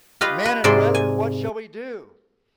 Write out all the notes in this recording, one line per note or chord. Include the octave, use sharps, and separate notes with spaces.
F4 G4 B4 D#5 F5
B4
G#2 C3 G#4 D5 E5 C6
G#5